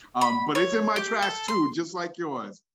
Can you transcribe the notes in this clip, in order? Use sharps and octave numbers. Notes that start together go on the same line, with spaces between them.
B5
C#5
G4
A4
C6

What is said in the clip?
Um, but it's in my trash too, just like yours.